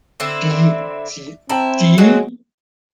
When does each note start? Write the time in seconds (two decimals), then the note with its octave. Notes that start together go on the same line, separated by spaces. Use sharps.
0.20 D3 C4 E4
0.50 D5 E5
1.50 C4 E4 G5 A5 A#5
1.98 F#3 G#3 C4 F#4 G#4 C#5 D#5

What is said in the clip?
die, sie, die